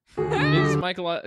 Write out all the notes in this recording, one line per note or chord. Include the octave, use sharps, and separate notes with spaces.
D#2 F#4 G#4
D3
F3 G4 A4